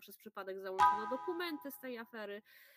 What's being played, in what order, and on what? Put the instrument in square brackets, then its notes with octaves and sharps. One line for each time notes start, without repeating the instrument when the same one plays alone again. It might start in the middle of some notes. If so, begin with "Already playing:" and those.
[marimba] G#5 B5 D#6 G6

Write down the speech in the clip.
przez przypadek załączono dokumenty z tej afery.